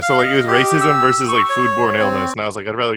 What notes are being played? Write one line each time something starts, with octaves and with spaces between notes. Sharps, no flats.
F5
D#5
G4
E6
C#6
C#5
C4